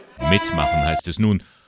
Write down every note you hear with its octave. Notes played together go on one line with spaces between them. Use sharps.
E4
F5